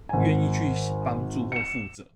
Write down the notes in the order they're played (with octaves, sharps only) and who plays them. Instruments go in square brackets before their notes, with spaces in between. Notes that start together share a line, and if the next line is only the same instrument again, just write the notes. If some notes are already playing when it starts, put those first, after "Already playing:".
[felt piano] G#1 G#5
C#7 E7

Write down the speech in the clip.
愿意去帮助或负责。